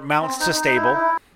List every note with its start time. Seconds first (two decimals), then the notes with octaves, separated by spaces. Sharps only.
0.22 C4
0.40 D#4
0.66 D#4
0.75 E4
0.85 D#4
0.94 E4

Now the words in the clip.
mounts to stable.